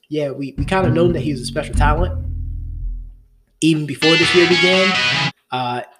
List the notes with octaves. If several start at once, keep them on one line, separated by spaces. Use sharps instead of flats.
G2 D3
B2 B3
F#1
F#1 B3
E1 A1
D4
E3 B3
C#4
F#3
B4 D#5
C#3 E3